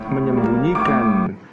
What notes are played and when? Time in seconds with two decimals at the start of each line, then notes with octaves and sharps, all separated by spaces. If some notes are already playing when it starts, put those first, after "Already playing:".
Already playing: A2
0.32 G3 A#3
0.75 A2 D6